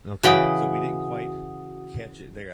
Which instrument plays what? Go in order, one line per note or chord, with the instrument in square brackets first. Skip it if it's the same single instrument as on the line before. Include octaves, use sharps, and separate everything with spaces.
[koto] C#3 E3 G5 [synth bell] F#4 F#5 D#6